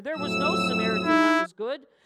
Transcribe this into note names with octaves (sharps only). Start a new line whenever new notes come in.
F2 A2 F#3 E6
D#4 E4